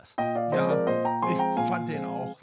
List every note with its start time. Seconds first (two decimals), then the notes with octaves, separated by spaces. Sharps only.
0.18 A#2 D#5 G5
0.35 D5 F5
0.52 F3 G#3 C4 C5 D#5
0.70 A#4 D5
0.87 A#2 C5 D#5
1.05 G5 A#5
1.22 F3 G#3 C4 G#5 C6
1.39 G5 A#5
1.56 A#2 F5 G#5
1.91 F3 G#3 C4